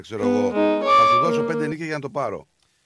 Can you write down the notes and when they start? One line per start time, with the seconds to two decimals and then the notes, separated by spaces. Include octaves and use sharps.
0.20 B3
0.53 G#3 D#4
0.83 C#5 D6
1.24 A#3